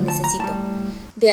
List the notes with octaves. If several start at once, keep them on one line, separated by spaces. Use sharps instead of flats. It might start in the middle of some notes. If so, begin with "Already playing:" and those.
Already playing: D2 D3 F3 A3
A5
A#5
A2 G3 A5